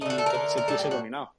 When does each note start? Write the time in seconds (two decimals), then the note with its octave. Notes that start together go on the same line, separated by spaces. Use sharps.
0.01 A3 D#4
0.06 D3 F#4
0.18 A4
0.26 A#4
0.34 D3 A3
0.58 A#4
0.68 A2 G3 A#3 A4
0.79 G4
0.91 F#4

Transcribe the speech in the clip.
y quieren sentirse dominados.